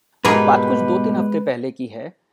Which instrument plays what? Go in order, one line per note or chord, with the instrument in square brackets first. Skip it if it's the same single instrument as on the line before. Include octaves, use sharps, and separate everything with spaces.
[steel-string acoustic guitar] G#2 B2 G3 [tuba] G#3 [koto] A#3 G#4 A#4 [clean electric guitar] B4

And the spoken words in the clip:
बात कुछ दो तीन हफ़्ते पहले की है,